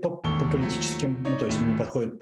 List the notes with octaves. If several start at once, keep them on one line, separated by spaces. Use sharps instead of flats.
E1 A1 D#2 A4 C#6 G7
D#2 F3 F#3 A3
D#4 C#5 D5
D1 D#2 A2 A3